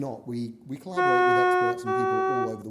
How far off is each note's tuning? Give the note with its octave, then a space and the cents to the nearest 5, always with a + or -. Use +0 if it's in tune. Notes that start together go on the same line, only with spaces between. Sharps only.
F#4 -30
F#4 +45